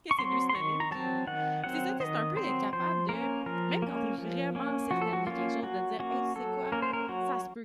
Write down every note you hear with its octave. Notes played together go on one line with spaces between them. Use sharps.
C#6
F#3 C4 C6
C6
D#3 C#6
A#5
F#3 C4 A5
D#3 F#5
F#3 C4 F#5
D#3 D#5
F#3 C4 C5
F3 C5
A#3 C#4 A#4
F3 A#4
A#3 C#4
F3
A#3 C#4
F3 F#4
A4
F#4
A#3 C#4 F4
F#3 F#4
A#3 C#4 F#4
F#3 A4
A#3 C#4 A#4
C5
A#4
F#3 F#4